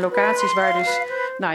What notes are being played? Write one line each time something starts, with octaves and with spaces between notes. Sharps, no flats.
B4
C6
F5
B4
C5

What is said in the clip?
locaties waar dus nou